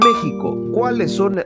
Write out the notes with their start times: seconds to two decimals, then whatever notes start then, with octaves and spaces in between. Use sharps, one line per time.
0.02 A#3 D6
0.22 G3
0.44 A#2
0.65 A#2
0.86 A#3
1.06 G3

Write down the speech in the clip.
México, ¿cuáles son